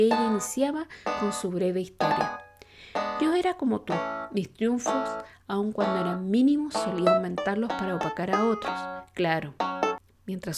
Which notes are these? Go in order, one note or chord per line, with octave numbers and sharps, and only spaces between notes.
G#3 B3 A5
G#3 B3 D4
G#3 B3 D4 G#5
A5
G#5
G#3 B3 D4
E3 A3 C#4
E3 A3 C#4
E3 A3 C#4
E3 A3
E5
D5
F#3 C#4
A4
G#4
F#3 C#4
F#3 C#4
A4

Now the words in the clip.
ella iniciaba con su breve historia. Yo era como tú, mis triunfos, aun cuando eran mínimos, solía aumentarlos para opacar a otros. Claro, mientras